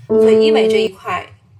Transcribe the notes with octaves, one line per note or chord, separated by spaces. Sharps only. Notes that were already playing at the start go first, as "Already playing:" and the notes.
A3